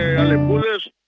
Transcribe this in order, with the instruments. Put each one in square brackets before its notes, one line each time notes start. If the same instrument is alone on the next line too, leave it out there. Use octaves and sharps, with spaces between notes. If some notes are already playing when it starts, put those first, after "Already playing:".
Already playing: [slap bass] F2 C#3 G3
[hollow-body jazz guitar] D4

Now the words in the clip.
αλεπούδες,